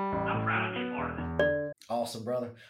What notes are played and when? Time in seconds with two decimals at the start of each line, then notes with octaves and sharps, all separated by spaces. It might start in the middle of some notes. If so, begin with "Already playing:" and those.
Already playing: G3
0.12 A1
0.34 A2
0.55 F#3
0.76 B3
0.98 E1
1.18 E2
1.39 D3 D5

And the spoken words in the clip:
I'm proud to be a part of it. Awesome, brother.